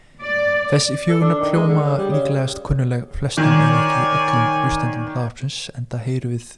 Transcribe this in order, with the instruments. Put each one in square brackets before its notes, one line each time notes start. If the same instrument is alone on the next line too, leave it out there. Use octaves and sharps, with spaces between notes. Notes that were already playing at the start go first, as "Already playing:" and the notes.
[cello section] D5
[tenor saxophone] A4
D4
D#3
G#3
D3
C#3
G3
C#3
[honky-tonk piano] D#3 [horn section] C#5 D5 G#5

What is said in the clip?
Þessi fjögurna pljóma líklegast kunnuleg flestum ef ekki öllum hlustendum hlaðarpsins en það heyru við